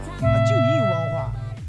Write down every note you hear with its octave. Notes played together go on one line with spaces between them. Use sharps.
A2 C3 E5